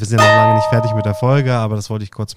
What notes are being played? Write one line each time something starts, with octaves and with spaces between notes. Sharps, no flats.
D#5 A5 A#5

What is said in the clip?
Wir sind ja noch lange nicht fertig mit der Folge, aber das wollte ich kurz